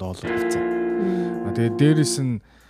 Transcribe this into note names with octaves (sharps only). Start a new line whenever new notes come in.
F3 A#3 E4 F4 A4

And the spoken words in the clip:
доллар хавцаа. А тэгээд дээрэс нь